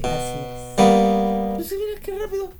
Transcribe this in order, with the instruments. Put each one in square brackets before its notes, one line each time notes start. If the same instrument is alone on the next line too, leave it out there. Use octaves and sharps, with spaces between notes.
[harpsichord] B2
G3 A#3 B3